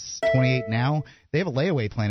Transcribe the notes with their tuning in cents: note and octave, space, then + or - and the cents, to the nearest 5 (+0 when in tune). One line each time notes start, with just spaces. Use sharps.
A4 +30 E5 +0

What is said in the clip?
28 now, they have a layaway plan.